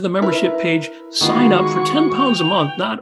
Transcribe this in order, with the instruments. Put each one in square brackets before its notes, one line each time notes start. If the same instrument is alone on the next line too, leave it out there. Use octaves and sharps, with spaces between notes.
[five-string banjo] E4 A#4 B4
[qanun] D#3 B3 F4 [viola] G#3 F#4 [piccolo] C#6
[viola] G5 [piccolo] F7